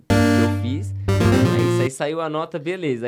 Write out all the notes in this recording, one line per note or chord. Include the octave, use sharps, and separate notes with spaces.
G2 A#3 D4
G2 G3
F3 A#3
G2
G3 C4
A#2 F3
F3